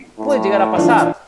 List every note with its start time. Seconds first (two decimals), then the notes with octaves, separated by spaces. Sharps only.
0.19 A2
0.76 E3 D4 F4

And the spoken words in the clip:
Puede llegar a pasar.